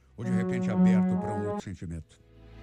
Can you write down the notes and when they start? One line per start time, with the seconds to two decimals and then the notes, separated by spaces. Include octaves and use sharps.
0.21 F#3
0.68 F#3
1.15 G#3